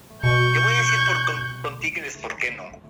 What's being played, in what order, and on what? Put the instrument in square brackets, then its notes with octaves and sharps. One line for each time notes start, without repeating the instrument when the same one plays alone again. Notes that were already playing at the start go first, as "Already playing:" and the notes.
[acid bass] B2 [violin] C#6 [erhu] G6